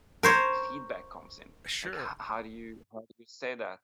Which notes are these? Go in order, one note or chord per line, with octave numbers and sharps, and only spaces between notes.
A#4 C5 C#5